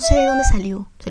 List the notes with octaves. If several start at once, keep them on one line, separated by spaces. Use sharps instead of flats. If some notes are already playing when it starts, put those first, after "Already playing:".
E5
F#5
G5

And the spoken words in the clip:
sé de dónde salió, se